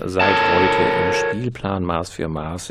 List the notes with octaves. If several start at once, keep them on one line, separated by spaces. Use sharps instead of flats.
A4 A#4 C#5 A5